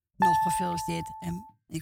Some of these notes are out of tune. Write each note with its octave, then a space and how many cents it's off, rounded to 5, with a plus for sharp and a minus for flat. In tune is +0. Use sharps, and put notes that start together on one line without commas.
A5 -5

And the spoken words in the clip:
nog gefeliciteerd. En ik